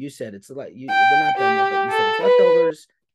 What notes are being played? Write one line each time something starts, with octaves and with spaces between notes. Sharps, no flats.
G5
G4
A4
B4